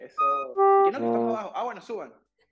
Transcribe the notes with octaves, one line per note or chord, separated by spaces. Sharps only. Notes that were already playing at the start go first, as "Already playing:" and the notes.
D#6
G4
A#2